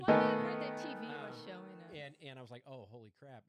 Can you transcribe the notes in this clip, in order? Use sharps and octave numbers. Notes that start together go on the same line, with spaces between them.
D#3 A3 B3 D#5 G#5